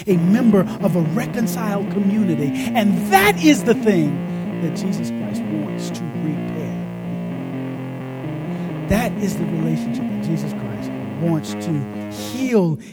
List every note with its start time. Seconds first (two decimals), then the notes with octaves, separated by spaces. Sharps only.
0.10 C2 D#3
0.34 A#2 F3
0.56 C2
0.80 C2 F3
1.02 A#2 F3
1.11 D#3
1.26 C2
1.34 G#3
1.42 F3
1.49 C2
1.73 C2 F3
1.80 G#3
1.88 F3
1.96 C2 G#3
2.19 A#2 A#3
2.42 C2 C4
2.66 A#2 A#3
2.89 C2 A#3
2.97 G#3
3.12 C2
3.28 F3
3.35 C2
3.54 G#3
3.58 A#1 F3
3.75 C4
3.81 A#2 A#3
4.05 A#1 F3
4.28 A#1 F3
4.45 G#3
4.51 A#2 F3
4.74 A#1 G#3
4.87 G#3
4.98 A#2 A#3
5.21 A#1 G#3
5.34 A#3
5.44 A#2 G#3
5.68 A#2 F3
5.91 A#2
6.14 A#2 F3
6.37 A#2
6.60 A#1
6.84 A#1
7.06 A#1
7.30 C3
7.53 C3
7.77 C3
8.00 C3
8.23 C2 D#3
8.47 C2 F3
8.58 F3
8.69 C3 D#3
8.92 C3 F3
9.16 C3 G#3
9.39 C2 G#3
9.62 C2 A#3
9.86 C2 A#3
9.94 C4
10.01 A#3
10.09 C2 G#3
10.32 C2
10.56 C2
10.79 C3
11.02 G#2
11.25 G#2
11.48 G#2
11.72 G#2
11.94 G#2
12.18 G#2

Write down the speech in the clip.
a member of a reconciled community? And that is the thing that Jesus Christ wants to repair in your life. That is the relationship that Jesus Christ wants to heal